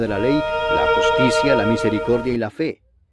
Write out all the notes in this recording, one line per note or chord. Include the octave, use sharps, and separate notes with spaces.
A#4 D#5